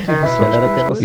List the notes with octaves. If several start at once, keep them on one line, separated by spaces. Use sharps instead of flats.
D#3
E3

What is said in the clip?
Tipo, são as pequenas coisas.